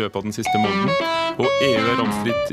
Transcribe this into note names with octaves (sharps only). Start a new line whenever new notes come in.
F#5
G3
C#5
E4
C#5
C4
G#2
D5